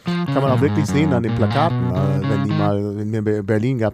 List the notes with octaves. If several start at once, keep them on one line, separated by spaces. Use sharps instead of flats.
F3
C#3
A#2
F#2
G#2
F#2
A#2
G#2
A#2
B2
C#3
C#3
D#3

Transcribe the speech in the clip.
Kann man auch wirklich sehen an den Plakaten, äh, wenn die mal, in Berlin gab